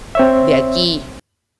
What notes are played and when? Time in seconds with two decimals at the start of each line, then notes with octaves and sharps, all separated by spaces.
0.15 C4 C#5 E5